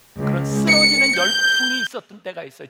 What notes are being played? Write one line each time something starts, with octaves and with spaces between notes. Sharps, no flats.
C#2
C#7
G6